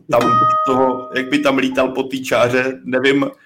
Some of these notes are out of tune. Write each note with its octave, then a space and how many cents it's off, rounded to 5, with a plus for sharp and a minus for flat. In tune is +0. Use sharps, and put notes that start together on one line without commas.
D#5 +10